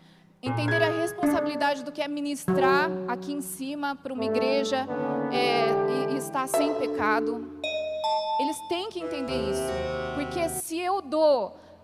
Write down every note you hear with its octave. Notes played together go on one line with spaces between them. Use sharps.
A#2
G#4 G#6
D4
F#3
G2 A3
D3 D#3 A#3 B3 C#4 D4
D3 E3 G#3 G4
D3 F#4 E5
D#5
A5
E3
D#2 C3
D#2 F#4